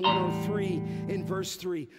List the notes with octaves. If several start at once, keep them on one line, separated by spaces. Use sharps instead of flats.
E2 A2 G3 A#5 C6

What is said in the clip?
103 in verse 3